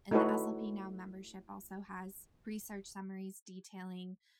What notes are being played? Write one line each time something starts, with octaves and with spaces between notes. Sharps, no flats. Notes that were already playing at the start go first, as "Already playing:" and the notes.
A3 D#4 E4 F#4 B4 C#5